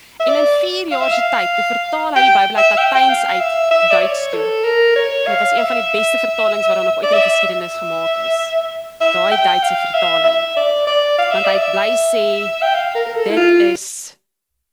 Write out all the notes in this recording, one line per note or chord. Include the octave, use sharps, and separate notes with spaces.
E5
D5
F5
E5
F5
G5
E5
G5
G5
F5
E5
E5
D5
C#5
A4
A#4
C#5
F5
E5
D5
E5
E5
E5
G5
F5
E5
E5
D5
D5
F5
E5
D5
E5
G5
F5
A#4
A#4
A4
E4
F4